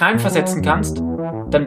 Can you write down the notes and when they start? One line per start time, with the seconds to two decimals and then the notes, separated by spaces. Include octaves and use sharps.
0.14 A#2
0.31 F#3
0.60 F#2
0.71 D#2
0.96 E2
1.18 E3
1.32 A2
1.46 B1